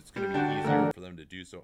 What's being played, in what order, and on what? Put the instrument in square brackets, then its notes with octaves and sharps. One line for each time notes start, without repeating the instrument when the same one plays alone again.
[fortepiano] G3
[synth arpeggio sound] D3 G5 [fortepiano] D4 F#4
[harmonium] D3 [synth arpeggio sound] D#3 F3 A3 [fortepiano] A#4 F#5